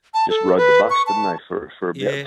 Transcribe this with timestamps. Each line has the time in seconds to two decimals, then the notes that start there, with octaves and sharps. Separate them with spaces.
0.14 A5
0.30 A4
0.57 B4
0.90 C#6
1.07 A5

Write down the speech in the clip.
just rode the bus, didn't they, for for about Yeah.